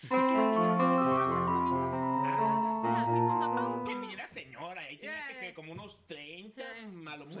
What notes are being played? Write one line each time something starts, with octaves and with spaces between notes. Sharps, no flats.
C4 B5
A3
F3 C#6
C4 D6
E6
C3 D#6
C#6
D6
F2
C6
F2 B5
C3
C4 A#5
B5
C#3 A#5
B5
A3 A#5
A3
A#2 A#5
A#2 A#5
A5
A#5
A#2 C6
B3